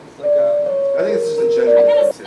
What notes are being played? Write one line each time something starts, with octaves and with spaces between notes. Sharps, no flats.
D5
C#5
A#4
A#4
D5
C#5